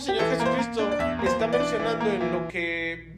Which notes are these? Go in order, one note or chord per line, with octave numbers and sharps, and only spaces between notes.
G4
E3 A4
A#3
C5
A#3
D4
D5
E2 E5
A#3
C5
E3
D5
D4
E3
A#3
E3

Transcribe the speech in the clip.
Señor Jesucristo está mencionando en lo que